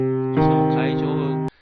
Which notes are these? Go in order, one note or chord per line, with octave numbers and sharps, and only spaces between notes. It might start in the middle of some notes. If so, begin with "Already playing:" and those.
Already playing: C3
D#3